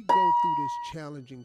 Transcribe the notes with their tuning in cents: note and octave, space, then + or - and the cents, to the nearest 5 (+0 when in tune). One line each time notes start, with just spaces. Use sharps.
A#5 +45